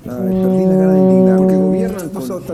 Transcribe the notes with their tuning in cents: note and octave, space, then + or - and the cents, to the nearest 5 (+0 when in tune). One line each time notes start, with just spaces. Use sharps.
F#3 +20